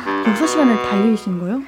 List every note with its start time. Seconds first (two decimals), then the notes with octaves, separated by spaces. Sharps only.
0.06 G2
0.24 A#2
0.42 B2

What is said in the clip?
6시간을 달리신 거예요?